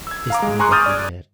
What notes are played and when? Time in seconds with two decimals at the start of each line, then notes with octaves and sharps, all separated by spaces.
0.07 E6 G#6
0.30 F5 A#5 D6
0.42 G#3
0.59 G#4 G#5 A#5 C6 C#6 F#6
0.71 D6 D#6 F6 G6 A6 D#7
0.86 D5 G#6